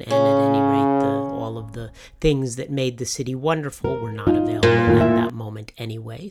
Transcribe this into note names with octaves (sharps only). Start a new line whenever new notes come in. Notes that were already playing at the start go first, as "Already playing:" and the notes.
C#3 C#4
A#4
D#4 F4
A#2 A#4
A2 D#3 F4
E4 E5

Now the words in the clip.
And at any rate the all of the things that made the city wonderful were not available at that moment anyway.